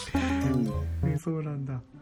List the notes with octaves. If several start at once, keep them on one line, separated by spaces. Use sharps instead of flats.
E2 C#4
C4
C#4
C#3
E2
C#3